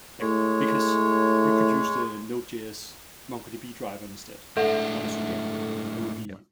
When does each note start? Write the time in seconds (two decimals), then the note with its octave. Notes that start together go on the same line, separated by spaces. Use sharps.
0.21 A2 G#3 C#5
4.57 A2 G#3 D4 A4 E5 F#5